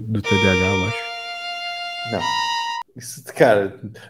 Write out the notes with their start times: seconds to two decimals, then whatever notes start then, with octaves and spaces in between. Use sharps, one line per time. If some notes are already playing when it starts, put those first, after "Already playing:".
0.24 A#4 D6
0.89 F5
2.19 A#5 B5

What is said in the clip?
do TDAH, eu acho. Não. Isso, cara,